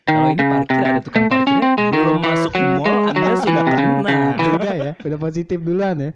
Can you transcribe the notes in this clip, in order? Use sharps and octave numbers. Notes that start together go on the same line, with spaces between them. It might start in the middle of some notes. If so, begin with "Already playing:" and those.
D#3
C#3
C3
C3
A3
C4
C#4
C4
G#3
D#3
E3
F#3
G#3
F#3
E3
C3
C#3
C#3
E3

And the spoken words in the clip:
Kalau ini parkir ada tukang parkirnya belum masuk mall Anda sudah kena. Udah ya, udah positif duluan ya.